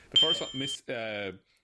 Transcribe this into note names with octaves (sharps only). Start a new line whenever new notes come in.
G7